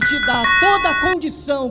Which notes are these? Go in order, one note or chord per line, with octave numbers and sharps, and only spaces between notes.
F#6 B6
F#6
C#6 A#6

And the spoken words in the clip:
te dá toda a condição